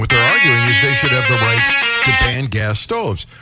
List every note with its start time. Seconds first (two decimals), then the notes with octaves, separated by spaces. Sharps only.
0.11 C4
0.29 C#4
0.68 C#4
1.05 C#4
1.25 C4
1.44 A#3
1.58 C#4
1.70 C#4
1.83 A#3
2.02 C4